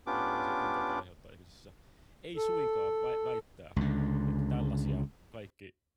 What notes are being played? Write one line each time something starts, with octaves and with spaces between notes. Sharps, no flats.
B3 C#4 D4 F4 G4 D6
A4
C#2 D3